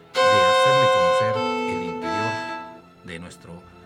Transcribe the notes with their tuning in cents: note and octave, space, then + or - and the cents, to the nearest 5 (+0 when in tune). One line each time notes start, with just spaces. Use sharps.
C5 +0 F#5 -5
B3 +0 A4 +0
E4 +0 A5 +0